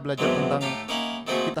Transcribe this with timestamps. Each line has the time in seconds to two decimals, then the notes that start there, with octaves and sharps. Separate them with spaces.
0.18 E2 A2 C3 E3 F#3 G#3
0.61 A2 A3 G4 F5 A#5
0.88 A#3 C#4 D#4 E4 F#5
1.27 A#2 D#3 A3 C4 F#4 G#4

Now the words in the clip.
belajar tentang kita